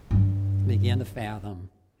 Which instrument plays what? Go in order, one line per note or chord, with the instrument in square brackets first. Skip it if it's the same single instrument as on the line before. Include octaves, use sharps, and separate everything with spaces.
[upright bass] G2